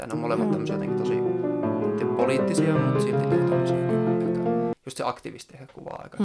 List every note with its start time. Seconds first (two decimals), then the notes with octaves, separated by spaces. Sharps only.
0.13 D#3
0.32 F#3
0.50 D#3
0.69 G3
0.88 B2
1.06 B2
1.25 F3
1.43 D4
1.63 A2
1.82 G#3
2.00 B2
2.19 C4
2.39 G3
2.57 D#3
2.75 C3
2.95 G#3
3.13 C#3
3.32 F3
3.52 C3
3.69 F3
3.89 A3
4.07 F3
4.26 F3
4.46 A#3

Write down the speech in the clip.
Ja ne on molemmat Joo. tämmöisiä jotenkin tosi tiedä, poliittisia, mutta silti niin kuin, tämmöisiä niin kuin, ehkä just se aktivisti ehkä kuvaa aika Mm.